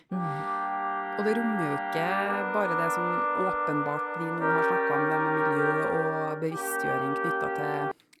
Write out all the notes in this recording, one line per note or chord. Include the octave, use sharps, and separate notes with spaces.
G3 A#3 D4 G4
B3 D4 A#4 D5
C#4 G4 A#4 D5 G5
A#3 C#4 G4